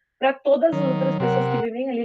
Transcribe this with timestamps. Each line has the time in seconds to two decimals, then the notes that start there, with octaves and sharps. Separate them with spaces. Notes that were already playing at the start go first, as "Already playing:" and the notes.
0.72 D#3 F#3
1.20 C3 A#4 F#5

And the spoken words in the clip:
para todas as outras pessoas que vivem ali.